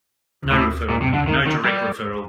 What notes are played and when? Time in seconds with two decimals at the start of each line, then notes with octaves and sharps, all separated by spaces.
0.52 A2
0.90 A#2
1.02 C3
1.14 D3
1.28 D#3
1.47 D#3
1.65 G3